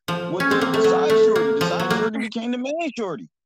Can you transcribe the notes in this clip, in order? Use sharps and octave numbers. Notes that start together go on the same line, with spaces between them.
F3
C#4
C4
A#3
A3
F#3
A3
A#3
F3
F#3
A#3